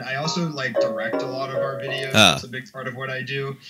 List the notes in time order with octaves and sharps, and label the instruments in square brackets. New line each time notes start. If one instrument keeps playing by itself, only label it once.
[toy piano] G#4 F5 A#5 D#6
E4 G4 C#5 D#5 F5
C#4 F#4 G#4 B4 D#5 B5
B4 C#5 E5
F#4 E5 F5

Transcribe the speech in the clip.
I also like direct a lot of our videos. Ah. That's a big part of what I do.